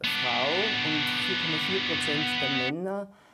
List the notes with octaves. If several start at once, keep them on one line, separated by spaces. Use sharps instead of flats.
B3 D4